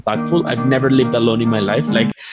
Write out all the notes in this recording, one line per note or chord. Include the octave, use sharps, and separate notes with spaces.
D#3 A#3 D4
D#3 A#3 D4
D#3 A#3 D4
D#3 A#3 D4
D3 G#3